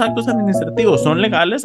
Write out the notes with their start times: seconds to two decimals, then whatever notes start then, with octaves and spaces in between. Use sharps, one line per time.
0.06 A#2 E5 G#5
0.30 D#5 G5
0.54 A#2 C#5 E5
0.77 A#4
0.93 C#5
1.00 B2 B4